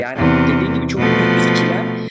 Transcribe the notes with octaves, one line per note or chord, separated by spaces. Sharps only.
E2 C3
B2 F3 A3